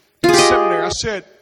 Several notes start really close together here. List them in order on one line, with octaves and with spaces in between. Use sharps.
F4 G#4 G4 D#5